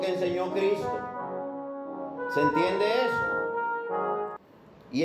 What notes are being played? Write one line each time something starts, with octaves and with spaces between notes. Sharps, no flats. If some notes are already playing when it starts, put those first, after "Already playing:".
Already playing: C#4
D#2 C#3 G#3 D#4
B3
C#2 C#3 F#3 C#4
C#4
D#2 D#3 F#3
B4
F#2 C#3 G#3 A#4
A#1 G#2 F3
A#4
G#1 G#2 D#3 F#3 G#4